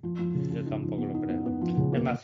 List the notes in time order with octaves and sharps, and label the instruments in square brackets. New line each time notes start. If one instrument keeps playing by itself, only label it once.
[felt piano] F3
F3
C#3
F3
D#4
F3
B3
D#4
B3
B3
F3
C#3
A#3